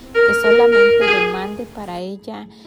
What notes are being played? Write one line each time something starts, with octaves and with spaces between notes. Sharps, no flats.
A#4
A#4
A#4
G#4